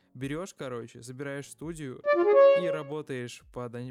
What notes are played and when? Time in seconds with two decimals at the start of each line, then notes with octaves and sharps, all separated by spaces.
2.06 D5
2.15 F4
2.25 G#4
2.34 C#5